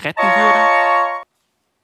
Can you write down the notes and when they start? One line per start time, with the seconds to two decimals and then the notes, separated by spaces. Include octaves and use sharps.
0.18 F4 C#5 D#5 A5 A#5 C#6